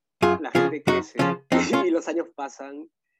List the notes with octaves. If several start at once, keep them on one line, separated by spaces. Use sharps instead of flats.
F#2 F4 G#4
C#3 F3 F4 G#4
F#2 D#4 F#4
C#3 F3 C#4 F4
F2 C4 D#4
C#4 F4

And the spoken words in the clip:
la gente crece y, los años pasan